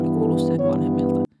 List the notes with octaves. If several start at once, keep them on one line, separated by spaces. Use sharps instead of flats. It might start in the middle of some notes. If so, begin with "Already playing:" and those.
Already playing: G2 E3 B3
A4
G2 E3 B3 C#5